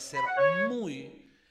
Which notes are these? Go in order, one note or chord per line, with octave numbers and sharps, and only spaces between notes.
B5
F#5
C#5